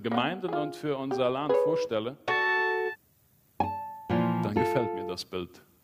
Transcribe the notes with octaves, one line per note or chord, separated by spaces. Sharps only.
A#3 B3
F4 G#4
G4
G#4 B4 C#5
F#4 A4 A5
G#5 A5
A#2 E3 F3 F4
F4 A4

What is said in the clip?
Gemeinden und für unser Land vorstelle, dann gefällt mir das Bild,